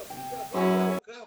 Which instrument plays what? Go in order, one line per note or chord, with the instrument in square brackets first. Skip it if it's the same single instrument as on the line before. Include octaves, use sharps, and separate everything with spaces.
[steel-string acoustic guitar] C3 G5
[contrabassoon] F#2 [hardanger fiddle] C#4 E4 [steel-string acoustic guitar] F#4 G#4